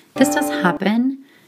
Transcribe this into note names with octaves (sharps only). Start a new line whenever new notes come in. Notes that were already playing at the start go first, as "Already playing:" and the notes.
G3 C4 D4 F4 A4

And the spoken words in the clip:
this does happen.